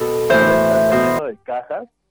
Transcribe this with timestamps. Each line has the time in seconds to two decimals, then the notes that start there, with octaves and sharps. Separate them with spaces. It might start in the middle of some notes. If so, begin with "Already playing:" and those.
Already playing: B2 A4
0.29 A2 E3 C5
0.92 B2 C5